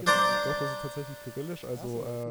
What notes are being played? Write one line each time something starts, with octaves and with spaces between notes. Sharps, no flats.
D4 C5 D5 A#5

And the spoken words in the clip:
genau, ja. Doch, ja. das ist tatsächlich kyrillisch. Also so, okay.